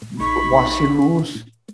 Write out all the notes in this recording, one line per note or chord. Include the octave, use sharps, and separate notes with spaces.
A#1 D#4 B5 C#6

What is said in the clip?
Moacir Luz,